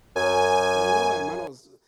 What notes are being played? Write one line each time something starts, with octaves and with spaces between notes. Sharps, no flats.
F#2 G#5